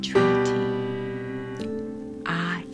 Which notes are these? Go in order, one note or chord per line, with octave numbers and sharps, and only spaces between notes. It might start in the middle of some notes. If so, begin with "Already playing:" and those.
B2 G3 G4 D6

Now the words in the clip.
Trinity. I